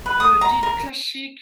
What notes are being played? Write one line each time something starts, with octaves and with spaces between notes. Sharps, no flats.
B4
D#6
A#5
A#4